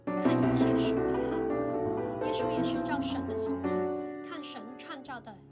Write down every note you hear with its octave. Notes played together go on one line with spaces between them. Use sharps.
F#3 D4
F#4
B2 C4 E4
C2 E4 G4
A3 C4 E4
A3
E4
C2 D4 F#4
A3 G4 B4
A3 E4 G4
B1 D4
B1
F#4 A4
A2
G4 B4
B1
B1 A4 C5
B1 A4 C5
E3 C4 E4
B1 C4
F#2
F#2
A3
F#2
F#3 D4 F#4